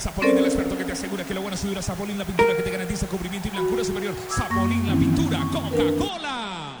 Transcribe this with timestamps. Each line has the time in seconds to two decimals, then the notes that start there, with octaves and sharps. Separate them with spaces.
0.22 C4 C#4 A4 A#4 C5 D5
2.39 A#4
3.54 F#4 B5
4.30 D6 E6 G#6
4.50 F#2 A#3 C#6 A#6
4.88 D#3 E3 C4 C#4 E4
5.39 C#6
5.71 D4 A#4 B4